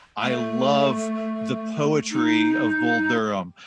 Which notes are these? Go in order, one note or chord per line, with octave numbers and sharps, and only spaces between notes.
A3
D#4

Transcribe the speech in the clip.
I love the poetry of Bull Durham.